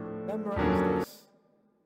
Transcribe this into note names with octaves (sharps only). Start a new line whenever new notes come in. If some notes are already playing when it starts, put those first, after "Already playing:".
Already playing: A2 F3 A3 D4
F2 D3 F#3 A#3 C#4